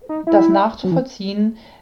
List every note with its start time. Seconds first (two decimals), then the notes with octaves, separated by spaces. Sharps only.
0.09 D#4
0.27 E4
0.84 F#3
0.91 E3